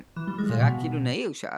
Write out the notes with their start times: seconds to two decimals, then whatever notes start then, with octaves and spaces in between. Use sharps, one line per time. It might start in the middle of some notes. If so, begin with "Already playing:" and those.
0.16 E3
0.27 G3
0.38 G#3
0.49 A#2
0.60 B2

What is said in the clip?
ורק כאילו נעיר,